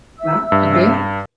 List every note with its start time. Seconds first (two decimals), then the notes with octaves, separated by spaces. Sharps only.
0.19 E5 E6
0.52 G2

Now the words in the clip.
מה? הבן?